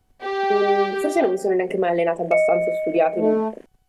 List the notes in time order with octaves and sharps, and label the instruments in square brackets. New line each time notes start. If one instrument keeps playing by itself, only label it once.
[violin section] G4
[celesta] D#5 C#7
[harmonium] A3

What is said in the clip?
non, forse non mi sono neanche mai allenata abbastanza, ho studiato,